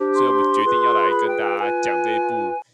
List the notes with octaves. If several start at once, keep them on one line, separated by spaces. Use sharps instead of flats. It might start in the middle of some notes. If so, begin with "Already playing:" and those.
Already playing: D4 G4 C5
C6
F4 G#4 B4
B5
G5
G5
F4 B4 G#5